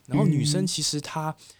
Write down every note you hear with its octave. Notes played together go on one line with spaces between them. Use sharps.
D3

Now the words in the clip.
然后女生其实她。